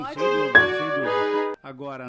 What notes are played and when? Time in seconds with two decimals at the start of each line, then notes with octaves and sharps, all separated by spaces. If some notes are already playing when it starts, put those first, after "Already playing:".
0.18 G#4 C5
0.55 F#4 D5 G#6
1.02 D#4 G#4 B4